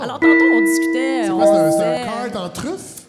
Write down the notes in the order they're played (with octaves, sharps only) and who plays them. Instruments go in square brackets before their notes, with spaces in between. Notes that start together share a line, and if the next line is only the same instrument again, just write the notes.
[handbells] E4 [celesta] A#4 B6
[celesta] D#5 G5